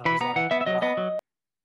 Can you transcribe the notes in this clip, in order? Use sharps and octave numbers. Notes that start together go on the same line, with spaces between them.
E3 B5
B3 A#5
E3 F#5
B3 E5
E5
F#3 D#5
B3 D#5
F#3